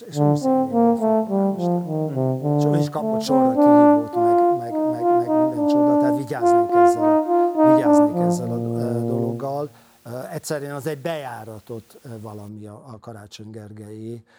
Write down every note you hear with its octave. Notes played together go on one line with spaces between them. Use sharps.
D3
C4
A#3
A3
G3
F3
D#3
C3
D3
A3
C4
D4
F4
D#4
F4
D#4
D4
F4
F4
D#4
F4
D#4
D4
F3
A#2